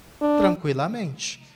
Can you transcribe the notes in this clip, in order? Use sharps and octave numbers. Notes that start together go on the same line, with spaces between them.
D4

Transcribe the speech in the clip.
tranquilamente.